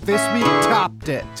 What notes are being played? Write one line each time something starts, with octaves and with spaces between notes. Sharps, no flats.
C#4 E5
D3 E4 G#4 B4 C#6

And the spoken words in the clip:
This week topped it.